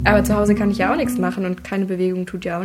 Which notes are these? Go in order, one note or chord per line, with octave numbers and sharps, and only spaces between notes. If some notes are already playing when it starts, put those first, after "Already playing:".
Already playing: C#2 B2
B3
G#3
G#3
A#3
C#4
B3